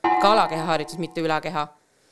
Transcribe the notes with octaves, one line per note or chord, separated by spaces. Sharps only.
E4 F#5 G#5 C6